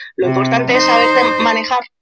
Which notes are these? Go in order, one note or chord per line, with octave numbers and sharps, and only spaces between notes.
C3
D#4 C5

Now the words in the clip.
Lo importante es saberte manejar